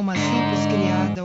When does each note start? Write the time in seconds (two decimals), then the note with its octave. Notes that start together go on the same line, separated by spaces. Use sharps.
0.16 G#2 D3 D4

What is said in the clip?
uma simples criada